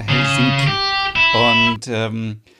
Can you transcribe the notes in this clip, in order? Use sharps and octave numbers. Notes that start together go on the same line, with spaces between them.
C#3
G4
E4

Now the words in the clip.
Helsinki. Und ähm,